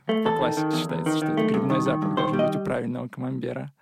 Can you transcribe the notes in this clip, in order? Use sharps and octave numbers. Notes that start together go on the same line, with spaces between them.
A3
E2 A4
D#3
D#3
E2
E2
D#3
D#3
A3
G2
D#3
D#3
G2
D#3 C5
G3
D#5